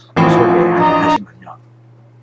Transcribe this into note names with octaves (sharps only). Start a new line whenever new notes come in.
A1 D#3 F3 C4 E4
D4 D#5 A#5